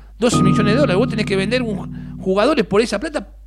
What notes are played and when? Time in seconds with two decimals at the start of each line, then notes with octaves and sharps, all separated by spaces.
0.32 F2 D3 E3 F#3 B3 D#6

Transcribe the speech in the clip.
12 millones de dólares, vos tenés que vender un, jugadores por esa plata